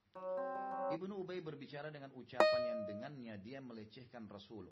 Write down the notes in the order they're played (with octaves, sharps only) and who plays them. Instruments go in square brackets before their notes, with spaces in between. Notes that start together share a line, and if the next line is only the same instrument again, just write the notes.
[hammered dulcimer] F#3
C4
G3
F#3
[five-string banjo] D#5